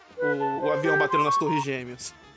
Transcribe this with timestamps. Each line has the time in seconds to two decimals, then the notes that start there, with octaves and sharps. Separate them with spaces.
0.18 B4
0.40 A5
0.61 C5
0.84 G4
1.10 C6
1.26 C#6
1.46 A#5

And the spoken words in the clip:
O, o avião batendo nas torres gêmeas.